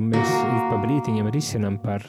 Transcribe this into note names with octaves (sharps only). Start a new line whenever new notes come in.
A#3 F#4 A#4